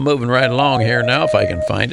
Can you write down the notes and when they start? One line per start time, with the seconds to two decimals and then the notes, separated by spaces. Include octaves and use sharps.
0.38 E5
0.58 F#5
0.79 C#5
0.95 E5
1.00 D#5